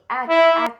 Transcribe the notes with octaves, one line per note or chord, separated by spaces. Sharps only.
E4